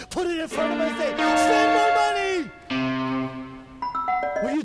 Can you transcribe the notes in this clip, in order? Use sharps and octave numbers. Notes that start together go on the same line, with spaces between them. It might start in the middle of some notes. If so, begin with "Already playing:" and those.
A#3 D4
D#4 C#5 F5 A5
C3
B5
E6
F#5
D5
D#5